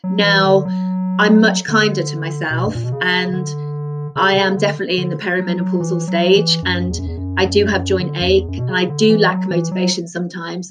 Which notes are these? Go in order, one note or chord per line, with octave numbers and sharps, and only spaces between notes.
F#3
E3
D3
F#3
D3
B2
G2
A#2
B2
C#3
D3
C#3
C#3
D3
D3
F#3
F#3
E3
F#3
E3
F#2
E2
F#2
E2
F#2
F#2
F#2
D3
F#2
E2
F#2
B2
C#3
D3
E3
F#3
E3
F#3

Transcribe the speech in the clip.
Now I'm much kinder to myself and I am definitely in the perimenopausal stage and I do have joint ache and I do lack motivation sometimes.